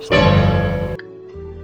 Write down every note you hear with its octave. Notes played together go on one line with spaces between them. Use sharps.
G1 F2 E3 C#5 D5